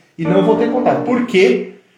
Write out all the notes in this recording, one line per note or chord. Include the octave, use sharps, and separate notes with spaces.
A#3 D4
A#3
A#3